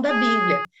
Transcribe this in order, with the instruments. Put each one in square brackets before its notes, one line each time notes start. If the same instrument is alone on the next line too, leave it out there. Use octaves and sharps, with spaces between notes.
[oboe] G#4